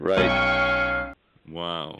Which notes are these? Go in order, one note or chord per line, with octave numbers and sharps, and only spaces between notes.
B1 C#4 F5 G5 C#6 F6 D#7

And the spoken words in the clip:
right. Wow.